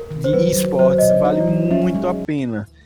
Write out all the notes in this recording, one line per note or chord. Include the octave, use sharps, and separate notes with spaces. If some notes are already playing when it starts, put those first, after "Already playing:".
Already playing: A#4
D#3
C5
F#3 B4
F#3
F#3 C5
B2 D#5
D5
D#4
D5
F#3
C#4 E5
G#3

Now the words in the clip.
de esportes, vale muito a pena.